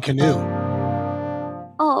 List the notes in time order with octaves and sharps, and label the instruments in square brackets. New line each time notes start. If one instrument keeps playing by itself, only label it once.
[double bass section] G2 C3 A#3 [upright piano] F3 [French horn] D4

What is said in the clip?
canoe. Oh,